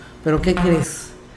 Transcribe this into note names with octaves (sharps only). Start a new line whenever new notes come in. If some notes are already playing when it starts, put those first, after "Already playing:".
F3
D#3
F3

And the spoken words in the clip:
pero ¿qué crees?